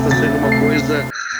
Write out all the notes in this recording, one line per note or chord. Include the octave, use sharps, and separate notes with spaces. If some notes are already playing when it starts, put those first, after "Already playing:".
Already playing: D2 C3 A3
D2 A6
C3 A3
C7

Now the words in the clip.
tá sendo uma coisa